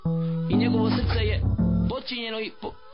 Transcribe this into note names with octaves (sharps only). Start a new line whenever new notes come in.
E3
A2 G3 B3 D4
C2 F#2
B1 F#2 A2
C2 G#2 F3 A3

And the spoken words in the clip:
I njegovo srce je počinjeno i po,